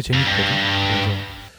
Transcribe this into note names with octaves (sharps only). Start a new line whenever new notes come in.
F2
G2